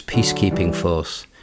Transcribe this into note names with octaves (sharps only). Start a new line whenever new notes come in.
D3 F#3
E3 G3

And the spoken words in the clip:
peacekeeping force,